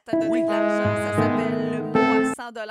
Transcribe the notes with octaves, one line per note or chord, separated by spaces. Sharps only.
E4
G#3
G#2
D#3 A3 B3
A3 C4 A4